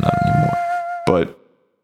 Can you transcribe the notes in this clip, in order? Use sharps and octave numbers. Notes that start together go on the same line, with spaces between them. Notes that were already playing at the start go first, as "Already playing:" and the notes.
F5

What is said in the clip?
not anymore. But